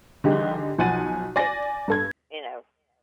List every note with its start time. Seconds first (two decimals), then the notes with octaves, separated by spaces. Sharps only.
0.24 D3 G3 D#4 G4 G#4
0.78 B1 F3 F#5 G#5 A6 D#7
1.36 D5 G#5 A#6
1.88 G2 A4 G#6